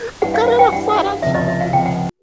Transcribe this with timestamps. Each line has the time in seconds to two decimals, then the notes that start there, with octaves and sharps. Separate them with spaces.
0.22 G2 E3 G3 F#5
0.34 F5
0.47 F#5
0.59 G5
0.72 G2 E3 G3 F#5
0.89 F#5
0.98 F5
1.22 C#2 C3 F3 E5
1.35 D#5
1.48 E5
1.61 F5
1.73 C#2 C3 F3 G5
1.86 F#5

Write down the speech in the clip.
o cara era sarado, chamava ele de